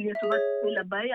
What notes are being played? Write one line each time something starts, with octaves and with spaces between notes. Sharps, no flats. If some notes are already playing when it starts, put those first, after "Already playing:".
E5
G#4
C#5